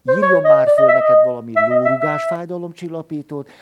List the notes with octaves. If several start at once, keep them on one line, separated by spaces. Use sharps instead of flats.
C5
C#5
D#5
D5
D#5
E5
D#5
E5
D#5
E5
E5